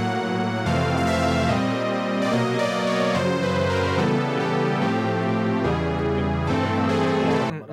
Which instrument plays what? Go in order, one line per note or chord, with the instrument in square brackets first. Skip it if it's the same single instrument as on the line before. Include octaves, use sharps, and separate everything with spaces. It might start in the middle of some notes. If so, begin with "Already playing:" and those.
Already playing: [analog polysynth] A2 F#3 A#3 F#5
F2 C3 E3 A3 C4 F5
F5
E5
A#2 G3 C4 D#5
D5
B2 F#3 A#3 D#5
D5
C#5
F#2 C#3 F#3 C5
B4
A#4
C#3 E3 G3 B3 A4
G4
A2 F3 A3 C4 G4
E2 C#3 E3 G3 G#4
G2 E3 A3 C4 A4
G#4
C3 E3 A3 C4 A4